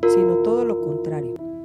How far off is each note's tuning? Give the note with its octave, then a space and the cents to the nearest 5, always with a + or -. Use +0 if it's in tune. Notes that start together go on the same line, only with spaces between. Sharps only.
F4 +15 A#4 -15